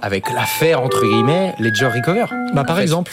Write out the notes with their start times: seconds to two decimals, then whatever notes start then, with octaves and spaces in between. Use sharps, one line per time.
0.24 A5
0.39 D7
0.60 B4
0.89 G4
1.13 G#5
1.62 G#6
1.79 F5
2.08 C7
2.31 B3
2.64 F#6